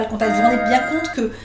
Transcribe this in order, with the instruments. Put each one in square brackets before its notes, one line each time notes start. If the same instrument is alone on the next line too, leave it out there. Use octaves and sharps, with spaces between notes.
[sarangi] D#4 [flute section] F5 G6 [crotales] D#6 G#6 C7